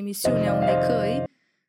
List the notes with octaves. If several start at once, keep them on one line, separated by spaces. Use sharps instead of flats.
F2 C3 D#3 C5 D#5
D5 F5
F5
C5 D#5